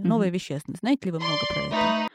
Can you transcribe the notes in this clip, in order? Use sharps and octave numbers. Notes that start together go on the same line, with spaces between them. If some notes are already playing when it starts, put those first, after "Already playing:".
D5 C6
A3 D#4 B4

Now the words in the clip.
Мгм. Новая вещественность. Знаете ли вы много про это?